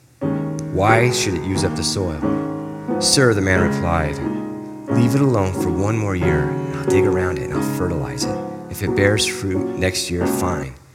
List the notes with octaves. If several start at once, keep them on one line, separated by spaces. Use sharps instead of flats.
D#2 D#3 G#3 C#4
C#2 B2 G#3
D#2 D#3 A#3
G#2 D#3 G#3 C#4
G#2 F3 B3
C#2 C#3 G#3 C#4
A#2 G#3 D#4
C#2 C#3 G#3 C#4
G#2 D#3 F#3 C#4
D#2 C#3 F#3 C#4
B2 F#3 C#4
C#3 G#3 D#4
G#2 F3 B3
B2 F#3 A#3
A#2 F#3 C#4
C#2 B2 A#3 C#4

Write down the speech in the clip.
Why should it use up the soil? Sir, the man replied, Leave it alone for one more year, and I'll dig around it and I'll fertilize it. If it bears fruit next year, fine.